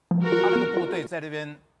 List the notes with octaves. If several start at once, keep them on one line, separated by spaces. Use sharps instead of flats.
F3
F#4 A#4
F4
B3
F4